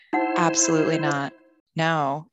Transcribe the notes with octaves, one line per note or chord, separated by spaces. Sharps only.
D#4 E4 C5 F#5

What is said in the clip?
Absolutely not. No.